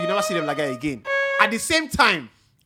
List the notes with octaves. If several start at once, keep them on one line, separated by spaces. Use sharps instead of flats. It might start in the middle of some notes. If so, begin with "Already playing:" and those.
Already playing: D#5
C#5